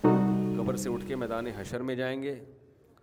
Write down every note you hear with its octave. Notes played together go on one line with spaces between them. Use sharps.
C3 G3 D#4 F#4 A4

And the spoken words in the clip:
قبر سے اٹھ کے میدان حشر میں جائیں گے